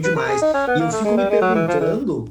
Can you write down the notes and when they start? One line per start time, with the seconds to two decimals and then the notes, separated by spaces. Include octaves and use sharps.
0.04 B4
0.16 A#4
0.28 G#4
0.42 D#4
0.54 C#4
0.67 B3
0.79 A#3
0.92 A3
1.05 G#3
1.17 G3
1.30 G#3
1.41 F#3
1.55 E3
1.68 F3
1.80 E3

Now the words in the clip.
demais. E eu fico me perguntando,